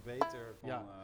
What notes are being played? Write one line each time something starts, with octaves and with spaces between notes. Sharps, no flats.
E4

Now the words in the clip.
beter kon Ja.